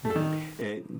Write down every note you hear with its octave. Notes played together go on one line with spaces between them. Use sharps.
A3
A4
D#3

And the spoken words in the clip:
Hm. Äh,